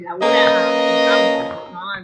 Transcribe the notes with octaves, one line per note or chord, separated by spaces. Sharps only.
A#3 C#4 B4 D#5